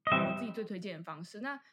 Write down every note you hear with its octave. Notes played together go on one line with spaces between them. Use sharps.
D#5
E3 G3 C4 E5